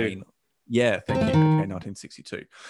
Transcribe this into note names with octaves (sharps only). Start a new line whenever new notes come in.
C3
C4
A3
C4
D#3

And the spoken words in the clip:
insane- Yeah, thank you. Okay, 1962.